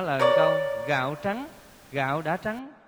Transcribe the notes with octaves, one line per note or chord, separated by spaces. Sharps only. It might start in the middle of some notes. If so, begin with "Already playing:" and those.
A#4 C#5 D5